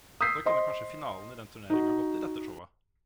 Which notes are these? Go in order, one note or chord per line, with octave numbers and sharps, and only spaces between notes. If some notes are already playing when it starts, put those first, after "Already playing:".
D#6 E6 G6 B6 C7
C5 D#5 C6
D#4 F#4